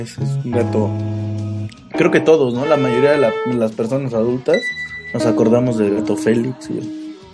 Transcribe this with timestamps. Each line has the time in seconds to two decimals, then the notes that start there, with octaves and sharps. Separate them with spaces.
0.18 A#2 C#3
0.52 G#2 E4 G#5
1.94 D4 D#4 F#4 A#4 E5 G5
2.64 A4
4.54 B6
5.20 D#4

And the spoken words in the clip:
Es un gato. Creo que todos, ¿no? La mayoría de, la- las personas adultas nos acordamos del gato Félix, güey.